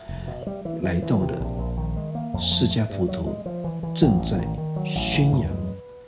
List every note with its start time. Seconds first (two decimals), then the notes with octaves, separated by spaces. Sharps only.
0.09 F1
0.28 B2
0.47 G3
0.65 E3
0.84 E3
1.02 E3
1.21 C3
1.40 A#1
1.58 A#1
1.77 D#3
1.97 G#3
2.15 A#3
2.34 F2
2.52 F3
2.71 A3
2.90 G2
3.08 F#3
3.26 G#3
3.46 F3
3.64 E3
3.83 E3
4.02 A1
4.20 A1
4.39 D#3
4.58 D#3
4.76 F#3
4.95 A1
5.14 C#3
5.32 F#2
5.51 G#3